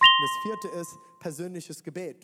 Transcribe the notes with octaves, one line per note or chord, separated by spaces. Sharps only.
C6 A#6 F7 G7